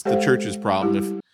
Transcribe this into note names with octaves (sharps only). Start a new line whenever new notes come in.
G#3 G4 A4 C5 F5
G3 E4 G4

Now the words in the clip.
the church's problem. If